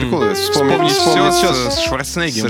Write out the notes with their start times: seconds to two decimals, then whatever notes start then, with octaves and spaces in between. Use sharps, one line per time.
0.21 G#4
0.32 G4
0.46 G#4
0.60 G#4
0.69 G4
0.79 F4
0.89 G4
0.99 F4
1.65 C#4
1.76 E4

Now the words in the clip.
Recall. Вспомнить, Вспомнить, все, всё с, с Шварценеггером.